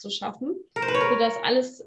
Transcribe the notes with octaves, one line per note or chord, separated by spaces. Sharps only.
A#4
C5
B4
C#5
A#4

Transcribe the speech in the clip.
zu schaffen, sodass alles,